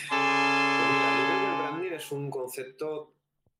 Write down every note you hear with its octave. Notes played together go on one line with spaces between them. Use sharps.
C#3 A4 D5 G#5 C6